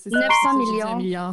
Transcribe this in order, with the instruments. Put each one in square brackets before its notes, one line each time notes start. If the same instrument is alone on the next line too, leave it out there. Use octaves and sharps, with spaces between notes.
[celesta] D#5 F#6
A#5 C6 C#6 C7 D7 G7
C6